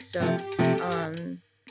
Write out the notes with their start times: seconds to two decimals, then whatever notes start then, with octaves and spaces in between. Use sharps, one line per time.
0.20 C3 F3 A3 G4
0.58 C3 F3 A3 A4